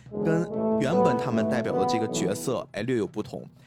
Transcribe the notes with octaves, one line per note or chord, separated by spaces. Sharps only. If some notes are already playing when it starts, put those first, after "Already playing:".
F#1 E2 D3 G#3
A1 A2 E3 A3
A1 A2 E3 B3
A1 G#2 E3 A3
F#1 E2 B2 B3
B1 A2 E3